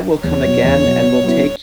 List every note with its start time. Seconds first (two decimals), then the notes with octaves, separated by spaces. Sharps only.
0.24 E2 C#5
0.44 B2 F#3
0.64 E2
0.84 B2 F#3
1.04 B2
1.24 F#3 B3 E4